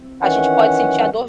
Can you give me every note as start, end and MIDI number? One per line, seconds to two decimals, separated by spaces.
0.22 1.10 51
0.22 1.10 52
0.22 1.10 61
0.22 1.10 78